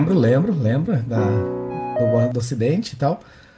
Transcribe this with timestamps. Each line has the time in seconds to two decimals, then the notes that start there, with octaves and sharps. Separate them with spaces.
0.08 C#3 G#3 B3
1.15 B2 F#3 C#4 F#4 B4
1.69 G#5
1.96 D#5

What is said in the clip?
Lembro, lembro, lembro da, do, do Ocidente e tal.